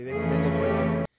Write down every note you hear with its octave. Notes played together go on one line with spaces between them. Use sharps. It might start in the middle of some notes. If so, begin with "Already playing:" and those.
F2 C#3 E3 A3 C#4 G#4
G4